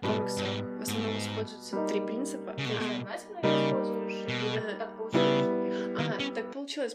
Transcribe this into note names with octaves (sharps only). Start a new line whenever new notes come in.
G#2 B2 G3 B3
G2
G#2
G#2
G3 A#3 D#4
C#3
B2
A#2
B2
C#3 G3 A#3 D#4
B2
C#3 G3 B3 E4
D#3
C#4